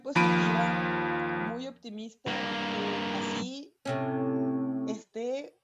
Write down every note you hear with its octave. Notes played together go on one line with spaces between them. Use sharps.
D#2 F3 B5 D7 D#7
G2 A#3
A2 C3 C#4